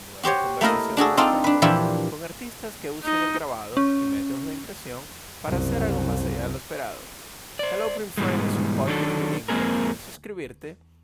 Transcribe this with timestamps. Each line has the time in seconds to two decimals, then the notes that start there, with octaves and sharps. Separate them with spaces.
0.23 F#4 G4 C5 C#5
0.61 A3 A#3 E4 A#4 D#5
0.97 D4 F#4 G#4 A4
1.17 C4 D4 D#4 F4 A4 D5
1.44 D4 B4
1.62 A#2 E3 F3 D4 E4 G4
3.04 D#4
3.77 C#4
5.44 F#1 C2
7.59 C5 D5
8.17 G#2 B2 E3 G3 G#3
8.87 D#3 F#3 D4 G4 A4
9.48 F2 G#3 A#3 C4 G#4 A#4